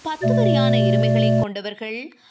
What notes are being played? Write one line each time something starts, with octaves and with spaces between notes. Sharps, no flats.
B2 A3 D5